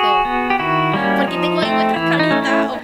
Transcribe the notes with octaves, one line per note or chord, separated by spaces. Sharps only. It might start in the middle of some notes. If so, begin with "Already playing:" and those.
Already playing: F#4 G#4
B3
G4
D#3 E4 F#4
G3 A#3 C#4
F3 D#4
A3 C4
E3 E4
D#4
A3 C#4
E4